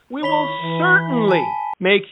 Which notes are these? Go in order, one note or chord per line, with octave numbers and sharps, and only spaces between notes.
D#3 E4 C#5 B5 B6 G7
E3
G#5 A5